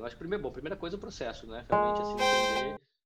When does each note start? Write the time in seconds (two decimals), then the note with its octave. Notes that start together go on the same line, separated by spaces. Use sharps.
1.72 G#3
2.19 C5 G5